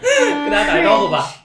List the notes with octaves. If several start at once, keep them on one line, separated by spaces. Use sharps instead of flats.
D4
B5